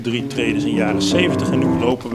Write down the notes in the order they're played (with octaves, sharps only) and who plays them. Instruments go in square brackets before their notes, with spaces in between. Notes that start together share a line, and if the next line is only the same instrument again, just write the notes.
[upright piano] C#3
D2
D2
F#3
G2
G#1
G#1
E3
F2